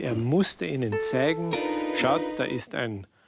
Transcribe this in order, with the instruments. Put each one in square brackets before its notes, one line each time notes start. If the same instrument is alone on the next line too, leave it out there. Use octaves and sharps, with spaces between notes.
[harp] A4
[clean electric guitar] D4 F4 A#4 [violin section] D#4 B4